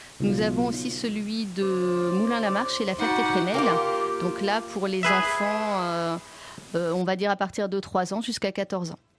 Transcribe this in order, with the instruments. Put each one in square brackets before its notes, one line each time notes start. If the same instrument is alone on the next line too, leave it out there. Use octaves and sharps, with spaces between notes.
[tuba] B1 [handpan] C#3 F4
[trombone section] D2 C#3 C5 [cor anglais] D5
[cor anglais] G3 [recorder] D#4 [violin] F#4 F#5
[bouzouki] A#3 F4 G4
[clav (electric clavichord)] G#4 B4 E5